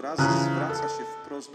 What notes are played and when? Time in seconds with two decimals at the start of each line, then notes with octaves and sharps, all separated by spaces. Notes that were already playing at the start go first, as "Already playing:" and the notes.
0.18 C#3 E3 F3 A#5 D#6 F#6
0.69 A4